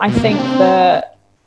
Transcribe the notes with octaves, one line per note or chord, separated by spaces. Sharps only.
B2
A#3
C3
D4
C4